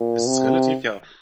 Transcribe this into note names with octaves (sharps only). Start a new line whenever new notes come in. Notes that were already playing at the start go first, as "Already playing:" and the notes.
Already playing: A#2
C3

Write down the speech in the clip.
Es ist relativ, ja.